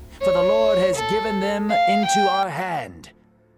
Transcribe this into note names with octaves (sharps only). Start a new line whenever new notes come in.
C#5
A4
F5
G5